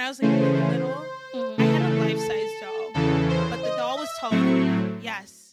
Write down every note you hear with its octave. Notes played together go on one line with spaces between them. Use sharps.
C#3 E3 A3 C#4 C5
C#3 E3 A3 A4
E2 C#3 E3 A4
C5
D#5
E5
A2 F#3 A3 C4 C#6